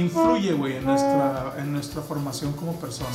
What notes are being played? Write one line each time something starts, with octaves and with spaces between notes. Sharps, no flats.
E4
C#4